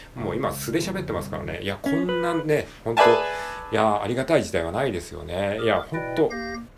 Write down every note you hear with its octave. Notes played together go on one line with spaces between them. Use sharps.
C#2
A#1 E2 B2 G3
F#1 F2 D3
G1 C2
C#4
B4
G#4 B4 D5 E5 G#5 A5
G#4 A#4 D6
B2 E4 B4 D5 D#5 G5
D#2 G4 F5 G6 A#6